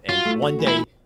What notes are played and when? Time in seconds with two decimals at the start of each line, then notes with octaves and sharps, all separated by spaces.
0.09 F4 F#4
0.25 A3
0.42 F#4
0.59 E3
0.68 E4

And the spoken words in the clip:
And one day